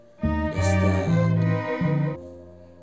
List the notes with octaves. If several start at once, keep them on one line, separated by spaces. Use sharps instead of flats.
D#2 A3 D#4
F#2 F#3 D#4 G4 D5
A2 C3 E3 C5
C4 D#4 B4
D3 F3